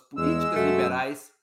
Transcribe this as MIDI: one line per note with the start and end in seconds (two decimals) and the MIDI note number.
0.17 0.44 40
0.17 0.89 56
0.17 0.89 88
0.56 0.97 42
0.56 0.86 57
0.56 0.84 66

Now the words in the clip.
políticas liberais